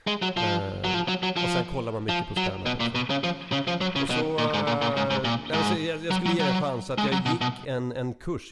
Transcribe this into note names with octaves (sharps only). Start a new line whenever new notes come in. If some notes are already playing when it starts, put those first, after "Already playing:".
G#3
F#3
F3
F#3
F3
F#3
F#3
F3
F3
F#3
B2
A#2
B2
C#3
F3
C#3
F3
F#3
C#3
B2
A#2
G#2
A#2
A#2
G#2
G#2
A#2
G#2
F#3
F#3
F#3
G#3
F#3
B2
B2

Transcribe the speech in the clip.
Eh, och sen kollar man mycket på stand-up också. Och så, eh, nej men så jag, jag skulle ge det en chans. Så att jag gick en, en kurs.